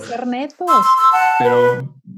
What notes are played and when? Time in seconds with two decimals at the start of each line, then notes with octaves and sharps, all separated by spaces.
0.68 C6 E6
0.82 C6 E6
0.98 C6 E6
1.12 F#5 A5
1.43 B4